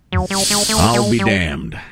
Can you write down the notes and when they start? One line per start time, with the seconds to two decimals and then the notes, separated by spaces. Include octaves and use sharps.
0.13 F#3
0.30 G3
0.50 G#3
0.69 A3
0.94 G#3
1.19 G3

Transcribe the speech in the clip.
I'll be damned.